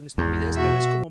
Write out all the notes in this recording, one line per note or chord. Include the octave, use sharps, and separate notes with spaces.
G#1 E2
B2 F#4 E5